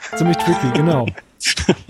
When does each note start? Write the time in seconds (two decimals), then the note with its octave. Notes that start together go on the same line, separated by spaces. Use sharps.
0.12 A3 F5
0.26 G5
0.33 A3
0.39 A5
0.52 G3 G5
0.72 A#3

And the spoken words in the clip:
Ziemlich tricky, genau.